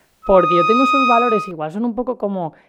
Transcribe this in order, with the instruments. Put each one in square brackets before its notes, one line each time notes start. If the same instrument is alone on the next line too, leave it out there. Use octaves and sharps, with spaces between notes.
[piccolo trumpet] D#6